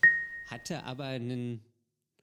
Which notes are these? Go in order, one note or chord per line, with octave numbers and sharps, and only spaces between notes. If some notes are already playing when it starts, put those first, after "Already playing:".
A#6